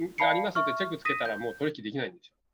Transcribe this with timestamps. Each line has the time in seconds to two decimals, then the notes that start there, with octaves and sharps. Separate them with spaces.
0.18 D5 F5 A5 B5 C7 C#7
0.55 E5 C#6 F6
1.05 D#6 A#6 B6 D#7
1.25 G6